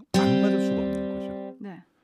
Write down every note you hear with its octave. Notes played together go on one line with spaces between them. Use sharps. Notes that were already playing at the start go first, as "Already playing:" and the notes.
G3 C4